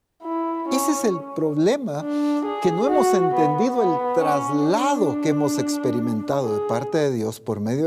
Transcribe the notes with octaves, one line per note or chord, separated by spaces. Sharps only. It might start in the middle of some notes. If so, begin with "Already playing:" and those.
E4
C#4
D4
G#4
F#4
B3
B3
C#4
D4
G#4